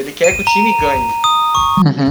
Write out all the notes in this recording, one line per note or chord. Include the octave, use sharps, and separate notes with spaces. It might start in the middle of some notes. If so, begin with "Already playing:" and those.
D#7
A#5
D#6
C#6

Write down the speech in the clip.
Ele quer que o time ganhe Uhum.